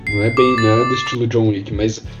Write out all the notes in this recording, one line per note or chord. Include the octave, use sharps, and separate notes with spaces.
C7
D6
A6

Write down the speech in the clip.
Não é bem, não é do estilo John Wick, mas